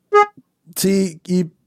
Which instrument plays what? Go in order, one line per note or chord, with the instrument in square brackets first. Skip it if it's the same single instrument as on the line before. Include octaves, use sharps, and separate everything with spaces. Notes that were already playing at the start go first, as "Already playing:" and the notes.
[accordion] G#4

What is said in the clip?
Sí, y